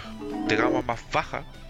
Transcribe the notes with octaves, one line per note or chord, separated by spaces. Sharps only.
A3
D4 G#4
A3 B3 C#4 D#4 F#5
E4 A4 D#5
D#4 F4 G4 C5 D5 D#5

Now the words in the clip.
de gama más baja.